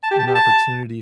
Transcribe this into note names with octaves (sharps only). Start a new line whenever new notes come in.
A5
G4
A5
G4
A5